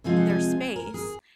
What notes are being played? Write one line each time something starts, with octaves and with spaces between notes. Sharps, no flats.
C3 F3 G#3 C4 F4 G#5
F#5
G#5
A#4
G#4